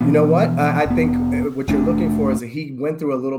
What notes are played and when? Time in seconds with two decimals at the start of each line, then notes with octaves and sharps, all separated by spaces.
0.01 B2 E3 F3 B3
0.86 F1 B3
1.68 F1 A3 D4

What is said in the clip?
You know what? I, I think uh, what you're looking for is that he went through a little